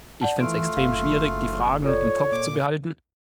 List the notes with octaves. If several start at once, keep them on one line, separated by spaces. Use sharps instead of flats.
D5 F#5 A5
E3 A3 F4 D7
F#1 F5
F4 A4 C#5 D5
A#2 D6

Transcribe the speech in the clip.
ich finde es extrem schwierig, die Fragen im Kopf zu behalten